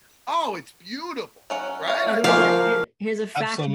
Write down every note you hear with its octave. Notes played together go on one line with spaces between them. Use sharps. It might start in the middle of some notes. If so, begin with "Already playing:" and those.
F#3 C#4 F#5
C#5 E5 F5
F3 F#4 G4 A#4 F5 G#5